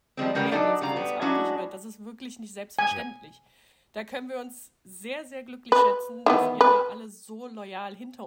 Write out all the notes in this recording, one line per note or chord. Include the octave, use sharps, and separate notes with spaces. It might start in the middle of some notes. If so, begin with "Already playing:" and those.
F3 G3 G#3 C4
C#3 G3 B3 A#4 G5
F#3 D4 D#4 A4 D5
C#3 G3 F5 A#5
G3 B3
F#3 G#3 C#4 D4 E4 F#4
G#5
B4
D#3 E3 B3
B4